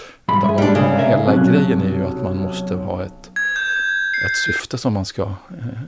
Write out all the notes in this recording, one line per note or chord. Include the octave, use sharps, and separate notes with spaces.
G#2 G3 B5
G#4 E5
G#2 G3 D4 D5
C#3
A#4 D5 E5
B1 C3 C#4 F#6
G#6
G6
C7